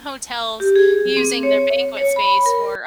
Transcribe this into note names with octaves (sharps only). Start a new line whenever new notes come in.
G4
G#4
C4
C#5
C#5
B5
A#4